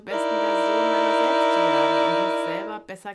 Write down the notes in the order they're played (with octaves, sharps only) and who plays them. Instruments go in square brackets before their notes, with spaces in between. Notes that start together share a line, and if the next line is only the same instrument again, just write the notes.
[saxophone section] D#4 E4 A#4 D5